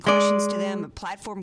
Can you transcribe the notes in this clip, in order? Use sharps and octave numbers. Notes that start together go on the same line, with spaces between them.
G#3 D5